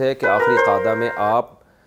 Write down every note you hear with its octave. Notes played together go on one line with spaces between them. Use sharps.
B4
A#4
C5